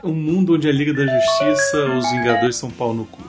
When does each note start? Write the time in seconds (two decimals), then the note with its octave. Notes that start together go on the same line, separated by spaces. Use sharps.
0.95 A6
1.08 E5
1.28 C#6
1.40 C#5
1.59 G#6
1.74 D6
1.86 B3
2.04 G#5
2.17 G#6
2.29 F5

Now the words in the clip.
um mundo onde a Liga da Justiça, os Vingadores são pau no cu.